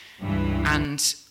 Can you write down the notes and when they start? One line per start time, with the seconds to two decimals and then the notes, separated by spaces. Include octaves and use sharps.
0.21 C#2 G2 E3